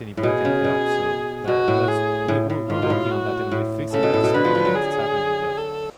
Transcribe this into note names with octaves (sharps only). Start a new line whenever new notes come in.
A2
B2 G#4
C#3
B2
B2 F#4
A2
G#4
A2
A2
G#2 F4
B2
A2
F#4
A2
C#3 A4
B2
A2
B2
D3 B4
F3
F3
F#3
G#4
A4